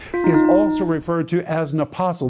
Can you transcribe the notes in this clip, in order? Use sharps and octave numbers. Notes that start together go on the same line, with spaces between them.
F4
D#4
D#4
D#4